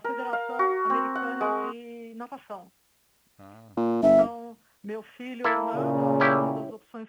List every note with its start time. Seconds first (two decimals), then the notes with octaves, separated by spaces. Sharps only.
0.04 A#4
0.33 F5
0.59 F#4
0.90 C4
1.15 F#5
1.41 G#3
3.77 A#2
4.03 G1 E5
5.44 A#3 E4 A4
5.75 A#2 C#3
6.20 C#4 E4 G4